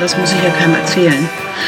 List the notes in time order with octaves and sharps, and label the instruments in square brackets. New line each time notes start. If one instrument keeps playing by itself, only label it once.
[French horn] D#3 [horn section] C#5 G5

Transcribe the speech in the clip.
das muss ich ja keinem erzählen.